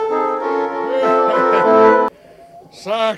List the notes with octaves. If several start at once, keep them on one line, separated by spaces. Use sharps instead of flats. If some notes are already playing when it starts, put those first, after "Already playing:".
Already playing: A4
C4 D#4 G#4
C#4 F4 A4 A#4
C#4 F4 A4
C4 F4 A4 E5
D5
C4 F4 A4 B4
A#4
B4
A3 C4 E4 A4
B4